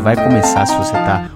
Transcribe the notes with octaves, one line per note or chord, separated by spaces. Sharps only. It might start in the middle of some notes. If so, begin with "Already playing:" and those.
Already playing: A2
A3 D#5 G5
D#5 G5
C4 F5 A5
G5 A#5
D#4 G5 A#5
F3 F5 A5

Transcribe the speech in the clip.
vai começar, se você está